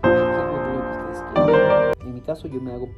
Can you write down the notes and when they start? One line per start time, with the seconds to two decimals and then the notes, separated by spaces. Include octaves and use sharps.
0.03 A#1 A#2 F3 C5
1.36 G1 G2 D#3 D5
1.48 A#4
1.53 C5
1.70 D5